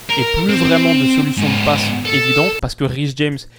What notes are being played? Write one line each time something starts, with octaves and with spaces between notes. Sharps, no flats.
A#4
C4
G#2 B3
A4